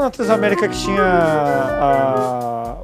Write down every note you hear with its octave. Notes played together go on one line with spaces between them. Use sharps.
B2 F#3 B3 D#4 A#4
F4
B2 F#3 B3 D#4 F#4
F4
G#4
A#2 G#3 D4 F#4
A#4
A#2 G#3 D4 B4
D5
A#2 G#3 B3 B4
G#4